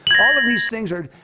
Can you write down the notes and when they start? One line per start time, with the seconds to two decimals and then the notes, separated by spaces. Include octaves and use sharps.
0.07 F#7
0.11 G#6
0.14 A#6